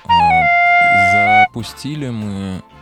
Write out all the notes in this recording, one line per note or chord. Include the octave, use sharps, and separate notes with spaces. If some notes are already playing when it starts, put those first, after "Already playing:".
A#5
G#5
F#5
F5
F#5